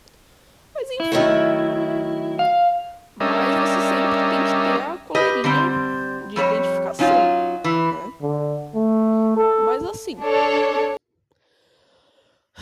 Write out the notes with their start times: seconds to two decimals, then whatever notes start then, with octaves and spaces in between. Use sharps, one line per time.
1.00 E4
1.12 D#3 F#3 A3
2.39 F5
3.20 G3 C#4 D4 A#4 D#5 E5
5.15 G4 B4 D#5
5.44 D3 G3 C4
6.36 F2 G3 C#5
6.99 F#3 C#4 D#4 F4
7.64 E3
8.22 D3
8.75 A3
9.37 A4
10.22 D4 A4 C#5